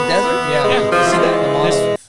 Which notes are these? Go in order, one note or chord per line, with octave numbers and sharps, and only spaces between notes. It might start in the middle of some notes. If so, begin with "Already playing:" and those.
Already playing: F2 B3
E3
C3 G#3
F3
E3
F3
G#3
E3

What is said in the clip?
desert. Yeah, Yeah. You see that? the monolith.